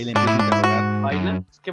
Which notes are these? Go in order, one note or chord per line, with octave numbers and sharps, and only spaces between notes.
G#2 D4
A2 E4
G#2 D4
E4
F#4
F#2